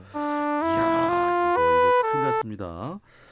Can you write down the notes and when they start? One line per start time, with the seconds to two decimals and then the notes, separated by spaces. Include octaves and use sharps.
0.15 D4
0.62 E4
1.09 F4
1.56 B4
2.03 A4